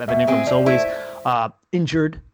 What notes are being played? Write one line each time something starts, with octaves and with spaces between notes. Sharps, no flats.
B2 E5
G#3 C4 G#4
F3 D5
A3 E4 C5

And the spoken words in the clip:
Evan Engram's always uh, injured.